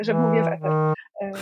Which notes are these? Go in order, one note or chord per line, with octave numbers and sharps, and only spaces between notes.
E3
D#3